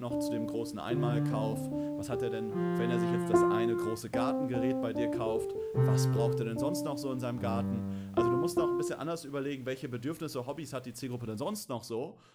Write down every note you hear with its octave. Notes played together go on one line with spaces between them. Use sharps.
D4
D3 F4
D4
C4
C4
D4
G4
F3
F4
C4
C4
D4
F4
A4
G4
A4
C3 A4
A4
D4
G2
F4
F4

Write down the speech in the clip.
noch zu dem großen Einmalkauf. Was hat er denn, wenn er sich jetzt das eine große Gartengerät bei dir kauft? Was braucht er denn sonst noch so in seinem Garten? Also du musst noch ein bisschen anders überlegen, welche Bedürfnisse, Hobbys hat die Zielgruppe denn sonst noch so,